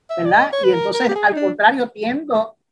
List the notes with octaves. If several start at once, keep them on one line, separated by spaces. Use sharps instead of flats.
E5
D5
D#5
C#5
B4
A#4
A#4
G4
G#4
D#4
D4